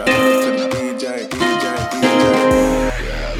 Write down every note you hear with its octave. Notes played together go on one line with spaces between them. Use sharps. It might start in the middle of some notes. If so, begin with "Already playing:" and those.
C4 D#5 A5
F4 D#5
C4 D#4 G#4 A#4
C4